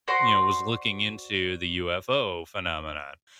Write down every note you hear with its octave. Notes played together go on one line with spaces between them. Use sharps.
F#4 C5 D5 C6